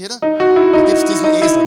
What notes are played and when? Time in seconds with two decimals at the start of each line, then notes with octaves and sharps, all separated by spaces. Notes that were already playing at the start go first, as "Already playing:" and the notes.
0.22 D#4
0.40 F#4
0.56 E4
0.73 D#4
1.24 D#4
1.42 E4